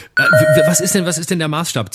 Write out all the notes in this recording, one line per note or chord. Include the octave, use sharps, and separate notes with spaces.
F#6
F6
D#5